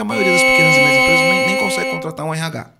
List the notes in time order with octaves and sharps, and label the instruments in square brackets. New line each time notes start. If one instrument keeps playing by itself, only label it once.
[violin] C4 C#7